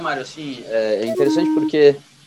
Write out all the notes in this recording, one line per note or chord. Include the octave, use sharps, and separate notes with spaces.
E5
F#4
D#4